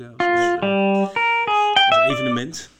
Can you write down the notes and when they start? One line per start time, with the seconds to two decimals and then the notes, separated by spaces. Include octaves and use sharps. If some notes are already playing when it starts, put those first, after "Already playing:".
0.20 F4
0.63 G3
1.16 A#4
1.47 G#4
1.76 G5
1.92 E5
2.10 D5